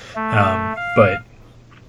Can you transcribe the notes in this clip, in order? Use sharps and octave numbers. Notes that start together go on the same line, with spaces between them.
A3
F5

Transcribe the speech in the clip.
Um, but